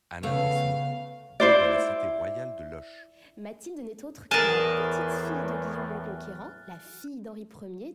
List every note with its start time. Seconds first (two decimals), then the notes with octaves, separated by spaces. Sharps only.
0.23 C#3 A3 B3 F5
1.40 E4 C5 D5
4.31 E2 A2 G#4 A#4 A5 F6 F#6 A6